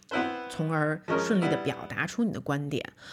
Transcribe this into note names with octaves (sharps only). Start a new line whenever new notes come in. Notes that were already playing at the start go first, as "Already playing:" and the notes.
B3 C4 E4 B4 C5
F3 G#3 C#4 A#4 D#5
G3 B3 E4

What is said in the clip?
从而顺利的表达出你的观点。